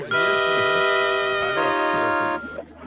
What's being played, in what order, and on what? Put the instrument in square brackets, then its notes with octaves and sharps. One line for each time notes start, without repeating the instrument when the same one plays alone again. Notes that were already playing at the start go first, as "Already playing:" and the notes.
[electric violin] G4 D#5 [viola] B4 E5 [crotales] F6
[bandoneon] D#4 F4 C#5